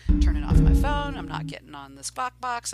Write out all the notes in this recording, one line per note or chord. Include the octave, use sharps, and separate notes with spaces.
D4
D#3 C#4